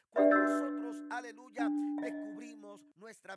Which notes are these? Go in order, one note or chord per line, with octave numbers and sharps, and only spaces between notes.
D4 G4 B4 D5 E5
F#4 B4 E6 G6 A6
D4
D#5 E5